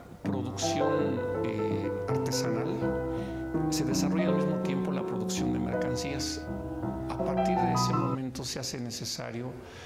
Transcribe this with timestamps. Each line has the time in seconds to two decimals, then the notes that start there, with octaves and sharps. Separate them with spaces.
0.25 G2
0.62 E3 E5 G5
0.80 A4 C5
0.92 B4
0.98 G2 A4
1.17 B4
1.35 E3 A4 C5
1.59 A4
1.71 G2
1.84 B4
2.08 C3 A4
2.32 B4
2.44 E3
2.57 A4
2.81 C2 B4
3.17 C2
3.54 D#3
3.91 F#2
4.19 D#5
4.27 F#3 A4 C5
4.63 F#3
5.00 F#3
5.37 D#2
5.73 D#2 B4 D#5
6.10 D#2
6.47 C2
6.83 C2
7.19 F#3 C5 E5
7.37 E5 G5
7.56 B2 F#5 A5
7.75 B5 D#6
7.92 E3 C6 E6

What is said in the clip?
producción eh, artesanal, se desarrolla al mismo tiempo la producción de mercancías. A partir de ese momento se hace necesario